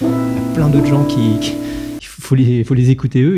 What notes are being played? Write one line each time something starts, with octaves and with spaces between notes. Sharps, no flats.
A#2 C4 D#4 E4 B4 E5
D4 E4 A4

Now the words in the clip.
Il y a plein d'autres gens qui... qui- il faut les, faut les écouter, eux.